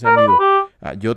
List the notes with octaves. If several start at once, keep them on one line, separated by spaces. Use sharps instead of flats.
A#4
D5
B4
G4